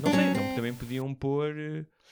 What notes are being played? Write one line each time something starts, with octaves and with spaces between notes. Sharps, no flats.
D4
F#3 C#4
C4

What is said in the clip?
Não sei, então também podiam pôr eh,